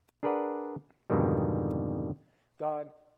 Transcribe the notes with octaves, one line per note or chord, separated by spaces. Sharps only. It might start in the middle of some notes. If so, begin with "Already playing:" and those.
D4 G#4 A#4 B4 D5 F#5
F2 G#2 B2 D3 D#3 G3